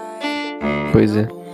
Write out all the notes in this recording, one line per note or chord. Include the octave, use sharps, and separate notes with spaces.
D4
D2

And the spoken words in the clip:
Pois é.